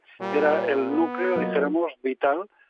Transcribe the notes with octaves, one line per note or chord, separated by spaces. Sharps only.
A#2 G3
B3
F#3 A#3 F4 D#5